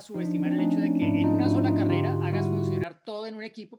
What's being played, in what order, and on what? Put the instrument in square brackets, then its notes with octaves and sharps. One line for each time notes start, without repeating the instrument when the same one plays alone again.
[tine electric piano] F3 D#4
D4
C#4
C4 D4
A3 C#4 D#4
G#2 D4 E4
D#4 F4
G#2 E4 F#4
D#4 F4
D3 F4 G4
G3 E4 F#4